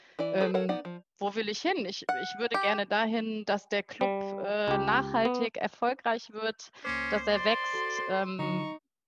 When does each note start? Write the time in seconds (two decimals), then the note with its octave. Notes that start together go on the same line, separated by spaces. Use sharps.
0.19 E3 E4 D5
0.40 G#4 A4 B4 C5
0.54 A4 A#4 C#5 F5 F#5
0.69 B3 D#4 D5 F#5
0.85 F3
2.09 F#5
2.54 G4
4.01 G3
4.68 C#2 G4
5.25 B3
6.85 C#2 A#3 C#4 C5 D6
7.30 D5 C6
7.74 F#4 A4
8.39 D3 F#3 D#4 C#6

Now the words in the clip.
Ähm, wo will ich hin? Ich, ich würde gerne dahin, dass der Club äh, nachhaltig erfolgreich wird, dass er wächst ähm,